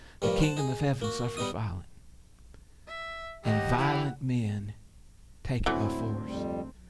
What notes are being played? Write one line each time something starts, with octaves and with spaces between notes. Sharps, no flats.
G2 D#3 F3 G3 A#3
C5 F#5 A5
D#4 G#4
A#3 F#4
G3 B3 D#4 D#6
E5
D#2 G4 D#5 F#5
E3 E4
D2 G#2 E3 F#3 A3 C4 E4
F2 G3